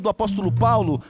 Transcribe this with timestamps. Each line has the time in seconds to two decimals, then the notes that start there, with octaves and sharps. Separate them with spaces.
0.23 G3
0.43 A#2
0.57 F2 A#2